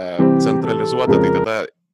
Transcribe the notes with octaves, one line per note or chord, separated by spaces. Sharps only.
C3 E3 G3 C4 G4
A4
F2 C#3 F3 G#3 C#4 A#4